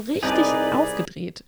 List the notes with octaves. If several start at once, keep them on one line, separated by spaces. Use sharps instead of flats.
C2 D#4 G4 G#4 B4 D5 D#5 A#5